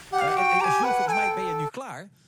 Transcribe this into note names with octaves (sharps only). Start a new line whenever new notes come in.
G4 F#5
F5
F#5
F#4 G5
G4 G#5 A#5
B4 F#5
A4 G5 G#5